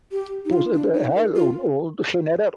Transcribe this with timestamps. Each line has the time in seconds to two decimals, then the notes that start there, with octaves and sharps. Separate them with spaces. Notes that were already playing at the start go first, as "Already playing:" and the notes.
0.12 G4
0.45 D#4
0.53 F4
0.74 D4
0.94 D#4
1.16 A#4
1.36 F4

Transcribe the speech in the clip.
pues, eh, generar